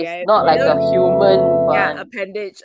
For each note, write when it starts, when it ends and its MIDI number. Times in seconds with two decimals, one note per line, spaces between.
0.35 1.98 41
0.35 1.98 49
0.35 1.98 57
0.35 1.98 59
0.35 1.98 71
0.35 1.98 76